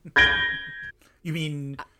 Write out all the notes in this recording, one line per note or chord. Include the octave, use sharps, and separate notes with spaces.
G6 G#6 A#6 D7 G7